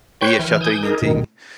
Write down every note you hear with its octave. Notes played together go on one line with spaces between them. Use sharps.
B4 C#5 G5 C6 C#6 G6
E3 F6
G#5 D#6 G6
D#4 G#4 A#4
G2 B2 D#3